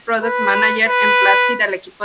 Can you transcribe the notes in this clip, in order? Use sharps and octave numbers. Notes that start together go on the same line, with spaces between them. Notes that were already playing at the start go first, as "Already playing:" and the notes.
B4
B4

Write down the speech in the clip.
Product Manager en Platzi del equipo